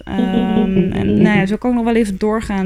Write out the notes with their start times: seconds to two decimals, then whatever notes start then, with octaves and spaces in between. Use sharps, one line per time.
0.18 A3 B3
0.33 A#3
0.37 A3 B3
0.49 A3
0.56 G#3 A#3
0.76 F3 G3
0.95 G3
1.09 G#3
1.21 F3 G3
1.35 E3 F#3